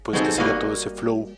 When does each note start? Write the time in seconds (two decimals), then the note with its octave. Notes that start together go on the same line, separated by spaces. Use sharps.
0.13 F#3 G#3 C4 D#4 G4 A4
0.38 G3 A#3 F#4 D#5 F5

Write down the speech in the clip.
pues que siga todo ese flow